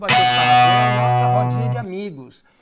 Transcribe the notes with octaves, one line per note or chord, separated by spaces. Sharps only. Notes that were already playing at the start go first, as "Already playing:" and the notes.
B2 F#5